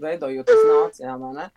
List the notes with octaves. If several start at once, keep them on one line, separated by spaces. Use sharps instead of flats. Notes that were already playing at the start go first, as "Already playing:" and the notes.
B4
A4